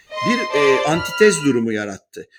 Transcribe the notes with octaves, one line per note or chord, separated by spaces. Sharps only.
D#5 C6
C5 D5 D#5 A5 C6 D6
B5 F6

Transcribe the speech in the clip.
bir e, antitez durumu yarattı.